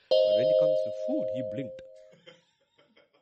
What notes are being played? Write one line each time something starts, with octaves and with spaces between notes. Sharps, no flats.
C5 D#5